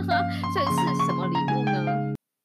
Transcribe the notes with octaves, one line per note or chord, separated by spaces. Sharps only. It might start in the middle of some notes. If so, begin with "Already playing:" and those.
Already playing: G2 F3 A#3 C#4
F5
C6
C#6
C#3 F3 A#3 C#4 G#4 C6
A#5
C6
C#6
C6
C6
A#5
C#3 G#3 D#4 G#4 G#5
G5
F5